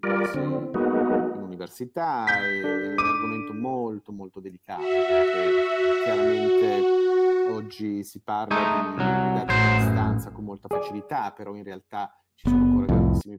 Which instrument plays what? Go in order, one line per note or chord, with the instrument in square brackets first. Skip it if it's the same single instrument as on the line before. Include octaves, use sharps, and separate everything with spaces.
[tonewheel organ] G3 F4 A#4 D5
D3 C4
F#3 G#3 A#3 B3 D#4 F#4
[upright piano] G6 B6
[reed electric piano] D4 A4
[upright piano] D6 D#7
[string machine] F#4 E5
F#4
[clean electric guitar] G#3 A3 D#4
C2 F#3
[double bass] A1 [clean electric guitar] F#3 C5
[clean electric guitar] F#2
[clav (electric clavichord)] G#4 D5 G#5
[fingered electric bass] F#1 B3
[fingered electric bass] C2 [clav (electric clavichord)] F2 A2